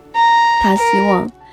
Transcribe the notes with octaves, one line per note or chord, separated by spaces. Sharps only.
A#5
A#4